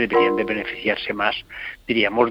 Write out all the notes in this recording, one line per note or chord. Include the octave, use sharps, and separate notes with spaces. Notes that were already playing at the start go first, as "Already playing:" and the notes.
F4 A#4 D5 F#5 C6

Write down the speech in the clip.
deberían de beneficiarse más, diríamos,